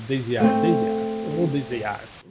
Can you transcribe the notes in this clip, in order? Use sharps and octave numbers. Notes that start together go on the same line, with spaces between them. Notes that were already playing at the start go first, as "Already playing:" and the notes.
A3 C4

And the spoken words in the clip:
Desejar. Desejar. Eu vou desejar. Eu